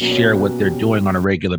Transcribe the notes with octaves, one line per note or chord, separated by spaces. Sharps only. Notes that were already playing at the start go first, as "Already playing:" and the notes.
Already playing: B2 F#3 A#3 C#4
A#4 C#5
G4 B4
G4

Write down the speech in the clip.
share what they're doing on a regular